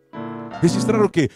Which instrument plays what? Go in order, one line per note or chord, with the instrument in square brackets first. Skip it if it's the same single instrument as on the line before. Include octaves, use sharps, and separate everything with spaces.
[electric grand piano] A#2 D3 E4
C2 F5
[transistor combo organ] B2 C#4 [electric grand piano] G3 A3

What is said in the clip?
Registrar o quê?